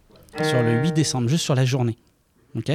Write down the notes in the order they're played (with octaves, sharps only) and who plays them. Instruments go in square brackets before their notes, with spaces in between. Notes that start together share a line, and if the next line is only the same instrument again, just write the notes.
[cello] D#3